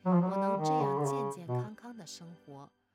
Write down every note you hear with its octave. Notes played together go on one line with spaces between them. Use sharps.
F#3
F3
F#3
G3
D#3
C#3
D3
C#3
B2